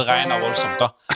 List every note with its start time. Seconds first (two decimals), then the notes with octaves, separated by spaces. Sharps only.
0.09 F3
0.25 F3
0.41 G3
0.57 C4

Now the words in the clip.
det regner voldsomt. da.